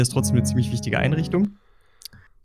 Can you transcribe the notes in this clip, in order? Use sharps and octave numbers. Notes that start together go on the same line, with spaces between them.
F#2 C#3 G#3
E2 C#3 F#3